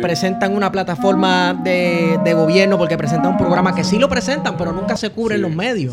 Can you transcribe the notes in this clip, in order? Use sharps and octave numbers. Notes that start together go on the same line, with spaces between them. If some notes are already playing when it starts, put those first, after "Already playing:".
Already playing: A#3
B3
D#4
C#4
B3
A#3
F#3
F#3
G#3
A#3
C#4
G#3
F#3
E3
F#3
F#3
F#3
E3
E3
F#3
G#3